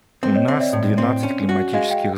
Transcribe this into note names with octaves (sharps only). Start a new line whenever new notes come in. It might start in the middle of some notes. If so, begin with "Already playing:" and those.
C4
C#5 D#5
C4
D5 E5
A2
C4
C#4
F#4
G#3 D#5 F5
F5 G5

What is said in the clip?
у нас 12 климатических